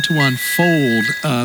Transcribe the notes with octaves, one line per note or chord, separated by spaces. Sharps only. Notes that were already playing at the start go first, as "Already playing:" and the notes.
Already playing: G#6
B6
G#6
B6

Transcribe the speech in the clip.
to unfold uh,